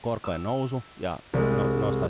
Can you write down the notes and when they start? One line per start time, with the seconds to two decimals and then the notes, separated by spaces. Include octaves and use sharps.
0.24 E6
1.33 C2 G#3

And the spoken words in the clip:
korkojen nousu ja no, nostaa